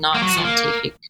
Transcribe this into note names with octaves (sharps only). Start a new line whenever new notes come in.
A#3
F#3
F#4
F3
A#3